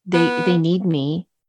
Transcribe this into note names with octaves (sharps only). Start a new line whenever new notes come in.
B3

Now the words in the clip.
They they need me.